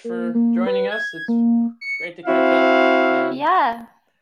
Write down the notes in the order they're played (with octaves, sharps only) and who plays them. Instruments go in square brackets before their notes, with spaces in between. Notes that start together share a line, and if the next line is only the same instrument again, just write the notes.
[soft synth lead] A#3
A#3
B4
G#6
A#3
C#7
[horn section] C4 E4 F#4 F5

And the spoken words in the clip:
for joining us. It's great to catch up, and Yeah.